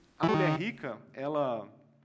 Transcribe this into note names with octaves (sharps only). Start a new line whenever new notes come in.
E3
A3
D#3